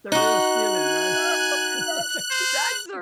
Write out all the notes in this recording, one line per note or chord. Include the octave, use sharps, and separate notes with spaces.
D#4 F#4 F#6
G#5
C5